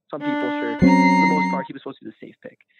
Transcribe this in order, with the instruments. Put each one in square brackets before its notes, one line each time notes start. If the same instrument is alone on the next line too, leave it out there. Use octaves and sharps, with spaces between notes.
[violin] D4
[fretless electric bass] F#3 C4 C#4 [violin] A#5 C7